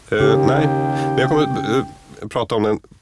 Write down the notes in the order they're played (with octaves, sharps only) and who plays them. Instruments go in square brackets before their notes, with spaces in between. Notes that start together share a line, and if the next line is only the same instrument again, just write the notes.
[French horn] D#2 [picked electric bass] C#3 [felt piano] G4 [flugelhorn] G5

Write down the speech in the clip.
Eh, nej, men jag kommer eh, prata om den,